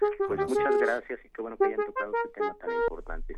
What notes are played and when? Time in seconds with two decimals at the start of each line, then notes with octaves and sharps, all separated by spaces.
0.01 G#4
0.20 G4
0.37 G4
0.55 G#4
1.60 G4
1.78 G#4
1.95 C5
2.13 A#4
2.40 G#4
2.67 A#4